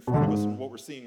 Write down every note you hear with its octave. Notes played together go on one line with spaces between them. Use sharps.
B2
D3
G2
G#2